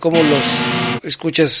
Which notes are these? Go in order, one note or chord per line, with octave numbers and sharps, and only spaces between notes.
B2 A#3